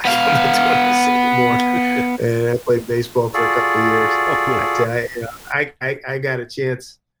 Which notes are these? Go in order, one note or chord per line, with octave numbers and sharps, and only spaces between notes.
B3 F5
F4 F#4 G#4 A4 D5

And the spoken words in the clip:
I'm not doing this anymore." and I played baseball for a couple of years. Oh, cool! I said, I, you know, I, I, I, got a chance,